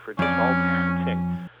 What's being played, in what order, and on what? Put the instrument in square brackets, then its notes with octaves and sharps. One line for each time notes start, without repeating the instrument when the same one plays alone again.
[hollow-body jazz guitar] F2 D5 [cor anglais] C#4